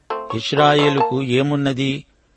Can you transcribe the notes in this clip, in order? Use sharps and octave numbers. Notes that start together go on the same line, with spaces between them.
A3 C4 F4
C#5
F#4 C5
F3 A4 D5
A#3 A5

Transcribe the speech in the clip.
ఇస్రాయేలుకు ఏమున్నది?